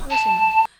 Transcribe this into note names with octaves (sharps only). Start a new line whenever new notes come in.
A5